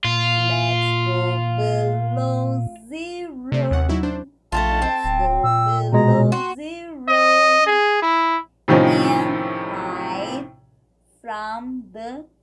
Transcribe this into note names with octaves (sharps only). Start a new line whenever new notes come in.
A#2 F4
C3 A3 C4
D#2 F#5
F#3 D#4 E4 F#4
D4 C5
A#1 A3 C4 F4 A5
C4
D1
A#2 E6
B2 G#3 A#5
F#4 C6
D#5
G#4
E4
A2 C3 D#3 F3 C#4 D#4